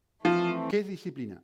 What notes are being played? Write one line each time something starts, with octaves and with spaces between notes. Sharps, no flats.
E3 F3 A3 C4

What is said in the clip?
¿Qué es disciplina?